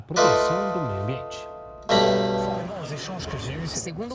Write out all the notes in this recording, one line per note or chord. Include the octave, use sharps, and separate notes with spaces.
A3 D#4 F4 B4 D5
B1 G2 G3 A3 A#5 B5